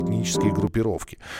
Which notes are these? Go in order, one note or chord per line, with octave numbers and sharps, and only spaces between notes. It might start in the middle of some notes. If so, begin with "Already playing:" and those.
Already playing: F2 G3
F2 D#3 G3 D4